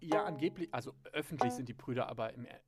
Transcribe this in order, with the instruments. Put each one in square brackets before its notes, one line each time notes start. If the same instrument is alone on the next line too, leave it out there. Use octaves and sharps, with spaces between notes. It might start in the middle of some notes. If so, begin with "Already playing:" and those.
[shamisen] G#3
B3